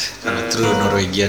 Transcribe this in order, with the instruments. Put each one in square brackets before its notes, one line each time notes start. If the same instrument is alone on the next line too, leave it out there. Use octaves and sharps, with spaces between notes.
[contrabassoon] E2 [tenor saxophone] A#2
[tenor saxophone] F#3 [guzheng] A#3 [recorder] B4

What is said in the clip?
Kalau true Norwegian